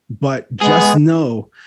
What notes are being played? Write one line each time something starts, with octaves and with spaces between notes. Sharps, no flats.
G#3 B3 G#4